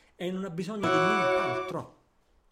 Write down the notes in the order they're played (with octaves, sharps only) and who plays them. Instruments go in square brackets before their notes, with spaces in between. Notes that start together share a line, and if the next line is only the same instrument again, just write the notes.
[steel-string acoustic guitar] E4 [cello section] F#4 C#5 [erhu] F#5 [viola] D6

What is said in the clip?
e non ha bisogno di nient'altro.